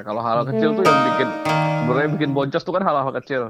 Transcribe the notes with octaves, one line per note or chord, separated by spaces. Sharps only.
A3
A#3 D#4 A#4 D5
D#3 A#3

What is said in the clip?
Kalau hal Hmm. kecil tuh yang bikin sebenarnya bikin boncos tuh kan hal-hal kecil.